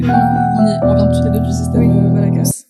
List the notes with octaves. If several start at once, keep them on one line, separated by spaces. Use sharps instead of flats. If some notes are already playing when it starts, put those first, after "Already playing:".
Already playing: E1 E2 B2
F#5
G5
F#5
E5
E1 E2 B2 D5
E1 E2 B2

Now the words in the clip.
Euh, non, non, non. On, y, on vient tous les deux du système Oui. euh, Malagas.